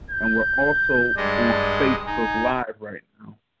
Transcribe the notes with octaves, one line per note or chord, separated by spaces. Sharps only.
G6
G2 G#3 D5 D#5
D#4 G#5